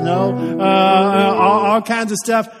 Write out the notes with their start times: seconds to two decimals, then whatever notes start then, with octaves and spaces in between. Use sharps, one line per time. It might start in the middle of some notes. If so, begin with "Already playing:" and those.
Already playing: C3 F#5
0.15 B3
0.38 E3
0.63 C4
0.87 G3
1.12 A2
1.36 A2 B5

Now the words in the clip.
No. Uh, uh, all, all kinds of stuff.